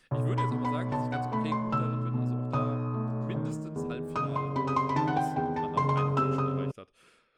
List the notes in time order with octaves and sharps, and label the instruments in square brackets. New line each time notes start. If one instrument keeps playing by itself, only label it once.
[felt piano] B1
B5
B2
B5
B1 A5
F#5
A3 B5
C6
B1 E6
B2
B1 D#6
A3
D#3
E2
F#1 D#6
C6
C3 B5
D#6
C6
B5
D#3 A5
F#5
G5
E2 G5
A5
F#1 C6
C6
D#6
C3 E6
D#6